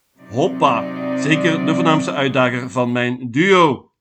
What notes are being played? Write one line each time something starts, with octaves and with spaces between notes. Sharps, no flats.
C3 F#3 C4 D#4 D5